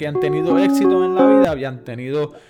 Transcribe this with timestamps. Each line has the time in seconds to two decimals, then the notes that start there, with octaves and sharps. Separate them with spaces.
0.15 F#4
0.50 C#4
0.84 F#4
1.19 C#4 C5